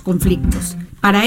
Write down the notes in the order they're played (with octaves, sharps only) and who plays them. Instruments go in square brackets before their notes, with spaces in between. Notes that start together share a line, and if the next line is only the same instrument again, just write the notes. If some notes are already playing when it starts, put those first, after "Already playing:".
[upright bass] C3
F3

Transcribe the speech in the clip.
conflictos. Para